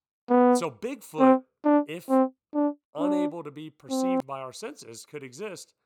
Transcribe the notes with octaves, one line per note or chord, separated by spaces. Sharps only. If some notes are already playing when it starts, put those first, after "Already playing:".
B3
C4
D4
C4
D4
D4
C4